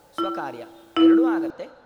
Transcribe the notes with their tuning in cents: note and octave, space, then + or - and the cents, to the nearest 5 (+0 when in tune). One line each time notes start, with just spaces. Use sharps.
E4 +30
E4 -5